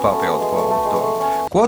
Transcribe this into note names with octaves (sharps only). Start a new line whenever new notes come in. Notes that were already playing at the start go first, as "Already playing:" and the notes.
Already playing: B3 C#4 F#4
A3
G#3
A3
A3
G#3
A3
C#4